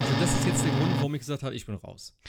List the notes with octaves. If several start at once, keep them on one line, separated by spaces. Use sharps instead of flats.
A#2 C#3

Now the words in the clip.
Also, also das ist jetzt der Grund, warum ich gesagt habe, ich bin raus.